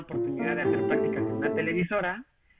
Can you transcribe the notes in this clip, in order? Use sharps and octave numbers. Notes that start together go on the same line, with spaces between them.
A#2
F3 A#3
A2 G4
A3
A2
A3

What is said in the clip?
oportunidad de hacer prácticas en una televisora,